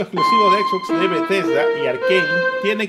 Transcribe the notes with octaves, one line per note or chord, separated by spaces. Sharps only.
C6
E4
A#4
C5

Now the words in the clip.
exclusivo de Xbox de Bethesda y Arkane, tiene